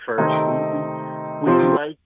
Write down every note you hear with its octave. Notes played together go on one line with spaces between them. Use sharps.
C3 D#3 A3 C4 D#4
C3 F3 C4